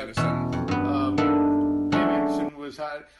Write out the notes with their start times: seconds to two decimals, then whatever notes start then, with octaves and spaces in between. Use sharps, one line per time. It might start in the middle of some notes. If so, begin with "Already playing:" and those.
0.17 E2 B2 C#4 E5 A5
0.53 F2
0.68 G2 B3
1.18 A#3 B3 D4 D#4 A4 E5
1.92 F#3 G#3 A3 C#4 D4